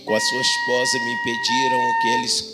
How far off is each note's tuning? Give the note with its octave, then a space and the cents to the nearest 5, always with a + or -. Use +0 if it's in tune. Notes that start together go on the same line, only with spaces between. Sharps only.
A#5 +30
A#5 -35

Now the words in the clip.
com a sua esposa me pediram que eles